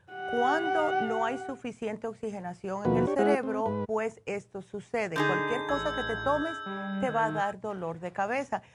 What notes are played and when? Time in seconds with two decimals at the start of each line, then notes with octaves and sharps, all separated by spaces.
0.12 G4 F#5
2.85 D#2 B2 F3 A#3 F#4 B4
3.07 D4 G4 C#5
3.19 G#3 E4 G#4 F#5
3.43 C4
3.66 G#2 B4
5.16 D3 D#4 G#4 G6
5.69 A1 E6 G#6
6.66 G3
7.08 D#3